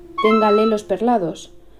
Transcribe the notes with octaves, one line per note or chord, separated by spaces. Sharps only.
C#6
C6
E6